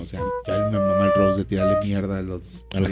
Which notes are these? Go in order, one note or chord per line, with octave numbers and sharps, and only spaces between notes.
B4
D#5
D5
D#5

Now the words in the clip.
O sea, ya me mama el Rose de tirarle mierda a los, A la los